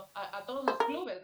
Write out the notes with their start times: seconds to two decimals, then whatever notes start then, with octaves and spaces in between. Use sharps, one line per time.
0.68 C5
0.80 A#4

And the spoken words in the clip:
a, todos los clubes,